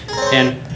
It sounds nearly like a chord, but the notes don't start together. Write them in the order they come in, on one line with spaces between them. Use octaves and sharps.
G#4 A#4 C4 C#5 C5